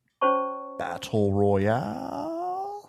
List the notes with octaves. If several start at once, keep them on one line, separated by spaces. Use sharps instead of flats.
C#4 F#4 C5 C#5 A5 C#6